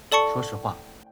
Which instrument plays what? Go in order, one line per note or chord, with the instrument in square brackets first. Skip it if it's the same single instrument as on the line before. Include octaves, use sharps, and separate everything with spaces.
[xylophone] A4 D5 A5 C#6 C#7